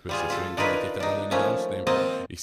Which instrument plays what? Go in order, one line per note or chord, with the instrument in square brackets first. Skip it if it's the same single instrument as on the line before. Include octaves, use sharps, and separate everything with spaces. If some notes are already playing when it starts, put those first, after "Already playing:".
[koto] G3 F4 G#4
F4 A4
D4 D#4 F4 A#4 B4 C#5
D4 D#4
F3 A3 A#3 C#4
A#3 C4 D#5 A5